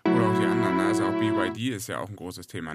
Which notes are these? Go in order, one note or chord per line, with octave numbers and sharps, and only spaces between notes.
F#3 A3 E4 F#4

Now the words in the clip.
Oder auch die anderen, ne? also auch BYD ist ja auch ein großes Thema.